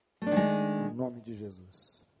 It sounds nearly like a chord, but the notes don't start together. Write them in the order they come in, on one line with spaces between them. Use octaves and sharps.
A3 D4 D#3 G#3